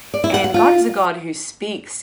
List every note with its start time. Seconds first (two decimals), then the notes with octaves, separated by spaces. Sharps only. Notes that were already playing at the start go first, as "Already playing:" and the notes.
0.14 D5
0.24 E4
0.34 F#5
0.44 F#5
0.54 F4